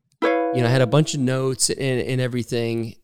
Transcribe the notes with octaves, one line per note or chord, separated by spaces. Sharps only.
E4 B4 C#5 F5